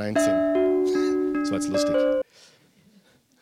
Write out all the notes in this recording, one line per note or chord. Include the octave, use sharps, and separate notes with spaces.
D4 E5
F#4
D4
D4
D4 D5
C5